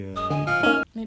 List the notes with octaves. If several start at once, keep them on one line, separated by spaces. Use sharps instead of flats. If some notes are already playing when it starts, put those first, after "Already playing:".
G#3 D#6
D3 G#5
F3 F6 C#7
A#3 C#4 D#4